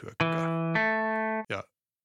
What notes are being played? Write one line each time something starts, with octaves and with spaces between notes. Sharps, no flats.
E3
A3